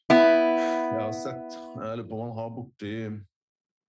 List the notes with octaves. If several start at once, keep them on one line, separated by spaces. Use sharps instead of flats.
B3 E4